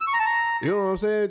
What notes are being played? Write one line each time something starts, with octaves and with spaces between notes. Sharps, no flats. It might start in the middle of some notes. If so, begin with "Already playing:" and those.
E6
C#6
A#5
A5
A#5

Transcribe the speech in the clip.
You know what I'm saying?